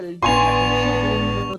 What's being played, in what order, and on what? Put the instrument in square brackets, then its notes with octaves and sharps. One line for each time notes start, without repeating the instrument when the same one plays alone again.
[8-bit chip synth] G#1 A2 [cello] B3 D4 [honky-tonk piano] G#5 C6 [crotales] C#6 F7